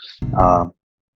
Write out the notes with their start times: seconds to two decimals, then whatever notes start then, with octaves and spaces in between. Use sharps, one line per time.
0.22 B2
0.40 A2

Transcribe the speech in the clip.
a